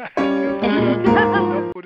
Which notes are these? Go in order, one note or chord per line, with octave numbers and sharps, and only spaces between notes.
G3 C#4 C#5
G3
G#3 G#4
A#2
G#2 A#3 A#4
F3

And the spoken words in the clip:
I just said absolutely could not put